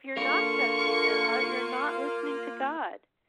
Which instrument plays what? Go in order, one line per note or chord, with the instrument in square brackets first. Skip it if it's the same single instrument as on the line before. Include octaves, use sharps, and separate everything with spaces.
[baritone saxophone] D3 [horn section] A#3 F4 [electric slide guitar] A#4 F5 [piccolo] C#6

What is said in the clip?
you're not trusting your heart, you're not listening to God.